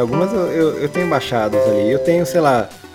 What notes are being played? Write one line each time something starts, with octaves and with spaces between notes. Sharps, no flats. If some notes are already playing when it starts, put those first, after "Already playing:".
G3
G4
C3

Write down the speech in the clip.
Algumas eu, eu, eu tenho baixados ali. Eu tenho, sei lá,